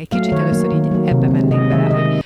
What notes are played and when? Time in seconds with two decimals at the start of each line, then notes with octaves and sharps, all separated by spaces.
0.12 F#3 A3 F5
0.32 D#3 C#5
0.52 F#3 A#3
0.72 D#3
0.91 F#3 A#3
1.11 C3
1.31 D#3 G#3
1.51 C3 D#5
1.71 D#3 G#3 E5
1.90 D#3 D#5